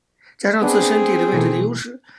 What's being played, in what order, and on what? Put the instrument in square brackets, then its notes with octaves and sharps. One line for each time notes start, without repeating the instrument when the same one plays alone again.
[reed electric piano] B3 D4 [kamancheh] C4 G#4
[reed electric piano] B2 E3 A3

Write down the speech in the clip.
加上自身地理位置的优势，